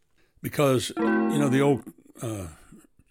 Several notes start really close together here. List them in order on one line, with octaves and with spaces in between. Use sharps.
E4 A3 A#4 C4 F#4